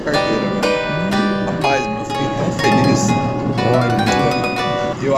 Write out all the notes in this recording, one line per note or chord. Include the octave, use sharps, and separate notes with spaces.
D#4 G4 B4 D5
D#4 G4 B4 D5 D6
D#4 G4 B4 D5
G#4 C#5
G#4 C#5
G#4 C#5 A#5
A5
G#5
G#4 C#5
F#4 B4 D5
E5
F5
F#5
G5
F#4 B4 D5 G#5
D6
D#6
D#6
F#4 B4 D5